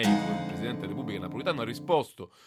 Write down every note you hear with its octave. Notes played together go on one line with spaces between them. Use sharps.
F2 D3 G#3 D#4 F5 F#5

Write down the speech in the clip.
eco. Il Presidente della Repubblica napolitano ha risposto